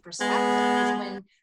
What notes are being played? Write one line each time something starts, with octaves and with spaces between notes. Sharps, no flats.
G#3 B3